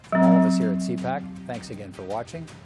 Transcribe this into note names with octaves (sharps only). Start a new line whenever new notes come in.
F#3 C4